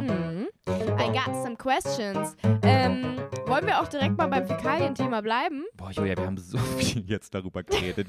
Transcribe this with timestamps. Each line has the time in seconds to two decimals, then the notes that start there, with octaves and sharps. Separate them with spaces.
0.08 E2 E3
0.67 F#2 F#3
0.80 A3
0.87 G#2 G#3
1.06 A2 A3
1.26 C3 C4
1.85 C#3 C#4
2.14 D#3 D#4
2.44 A2 A3
2.63 G#2 G#3
2.74 E3
2.83 F#2 F#3
3.03 D#2 D#3
3.17 C#3
3.32 C3
3.46 D#2 D#3
3.62 E2 E3
3.81 E2 E3
4.01 G#2 G#3
4.20 F#3 F#4
4.35 F#3 F#4
4.49 E3 E4
4.64 D#3 D#4
4.79 C#3 C#4
4.99 C3 C4
5.97 D#3 D#4
6.17 F#2 F#3
6.56 C3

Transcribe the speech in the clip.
Hm. Super. I got some questions. Ähm, wollen wir auch direkt mal beim Fäkalien-Thema bleiben? Boah, Julia, wir haben so viel jetzt darüber geredet.